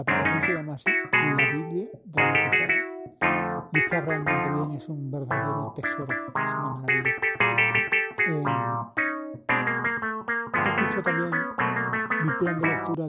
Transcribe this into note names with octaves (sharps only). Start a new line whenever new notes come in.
F#2 D#3 G#3 C4 D4
C#4 D#4
D4 E4
E4 F#4
B2 G#3 F#4 G#4
G4 A4
G#2 D#3 G#3 F#4 G#4
G4 A4
F#4 G#4
E4 F#4
F2 D3 F3 A3 D#4 F4
F#4 G#4
F4 G4
F#4 G#4
F2 D3 F3 D#4 F4
A2 E3 A3
D4 E4
D4 E4
C3 D#3 G#3
F#4 G#4
G4 A4
G4 A4
A#2 G3 F#4 G#4
G4 A4
G4 A4
G4 A4
F#4 G#4
A#2 G3
C#4 D#4
B2 G#3 C4 D4
A#3
A#3
A3
A#3
G2 D3 F3 G#3 B3
A#3
A3 B3
A#3 C4
B3 C#4
B2 F#3 A3 A#3 C4
A#3
A3
A3 B3
A#3 C4
D#4 F4
G#2 E3 G3 E4 F#4